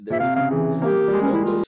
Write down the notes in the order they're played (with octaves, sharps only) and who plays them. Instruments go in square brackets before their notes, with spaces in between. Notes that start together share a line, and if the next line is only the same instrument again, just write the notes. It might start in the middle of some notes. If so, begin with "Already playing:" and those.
[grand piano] A#2 [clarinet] E5
[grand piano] C3 [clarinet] F5
[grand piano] C#3 [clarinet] F5
[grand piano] E3 [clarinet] G#4
[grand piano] A#3 [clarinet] G4
[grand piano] G3
G#3
[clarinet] C#4
E4
F4